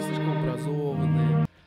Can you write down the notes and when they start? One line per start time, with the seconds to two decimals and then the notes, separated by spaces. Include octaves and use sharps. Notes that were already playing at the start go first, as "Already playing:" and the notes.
Already playing: D#3 G3 D#4
0.88 G2 D#3 A#3